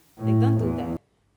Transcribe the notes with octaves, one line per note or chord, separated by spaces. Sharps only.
A2
E2